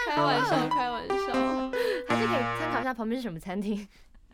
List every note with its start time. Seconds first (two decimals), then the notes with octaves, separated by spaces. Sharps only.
0.17 D3
0.51 D#3
0.71 B5
1.10 G4
1.34 C4
1.73 B4
2.10 A#2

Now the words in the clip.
开玩笑，开玩笑，还是可以参考一下旁边是什么餐厅。